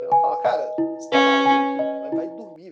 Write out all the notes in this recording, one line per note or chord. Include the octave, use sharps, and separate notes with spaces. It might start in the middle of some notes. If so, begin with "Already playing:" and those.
Already playing: B4
G#5
D#5
E4
C#4 B4
G#5
D#5
E4